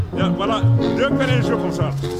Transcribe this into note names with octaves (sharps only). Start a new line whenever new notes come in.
F3 A#3 C#4
A#2 A#3 C#4
C#3 A#3 C#4
D#3 C#4
F3 G#3 C#4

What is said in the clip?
Voilà, deux faire un jeu comme ça.